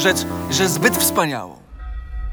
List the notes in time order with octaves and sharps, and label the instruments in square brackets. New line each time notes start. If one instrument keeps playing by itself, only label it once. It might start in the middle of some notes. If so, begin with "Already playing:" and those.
Already playing: [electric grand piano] D4 E4
F2
F2
C3
F#3 E4
F4
F2
D4 E4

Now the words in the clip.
rzec, że zbyt wspaniałą.